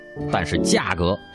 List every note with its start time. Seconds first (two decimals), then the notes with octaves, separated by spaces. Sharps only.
0.16 D3
0.54 F#3 A3 C#4 E4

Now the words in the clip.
但是价格